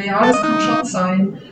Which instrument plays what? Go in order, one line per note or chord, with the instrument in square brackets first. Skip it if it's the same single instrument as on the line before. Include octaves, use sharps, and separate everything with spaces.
[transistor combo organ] A4
D#5
D#4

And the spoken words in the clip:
Ja, das kann schon sein.